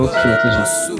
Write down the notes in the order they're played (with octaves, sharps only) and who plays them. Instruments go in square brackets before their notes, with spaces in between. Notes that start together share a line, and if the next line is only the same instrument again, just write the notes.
[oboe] A#4 [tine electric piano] E5 F#6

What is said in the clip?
os frutos disso.